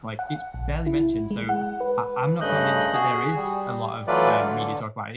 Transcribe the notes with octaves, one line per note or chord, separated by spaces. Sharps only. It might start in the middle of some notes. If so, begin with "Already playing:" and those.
F#5
A#1
E4
G#3
F#5
B4
G2 C#3 A3 D#5 F#6 G6
F#4 G#4
G3
E3 F#3 A3 F4 B4 D5
D3